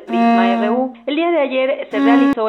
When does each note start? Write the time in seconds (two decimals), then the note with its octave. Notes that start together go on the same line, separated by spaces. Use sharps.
0.10 A#3
1.94 C#4